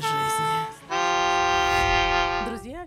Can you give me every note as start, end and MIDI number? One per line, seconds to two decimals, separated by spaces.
0.03 0.71 69
0.91 2.67 53
0.91 2.67 67